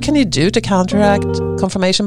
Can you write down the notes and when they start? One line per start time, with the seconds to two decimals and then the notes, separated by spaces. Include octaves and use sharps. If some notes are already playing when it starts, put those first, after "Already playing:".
Already playing: B1 B2 A#3 C#4
0.91 G1 F#2 E3 B3 C#5
1.04 A#4
1.17 G4
1.29 A#4
1.41 G4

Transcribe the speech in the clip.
can you do to counteract confirmation